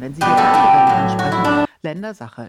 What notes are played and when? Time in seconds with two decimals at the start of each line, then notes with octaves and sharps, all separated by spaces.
0.21 B2 G3 G4 B4
0.37 F#4 A4
0.54 E4 G4
0.87 A2 F#3
1.19 F#4
1.32 E4
1.44 D4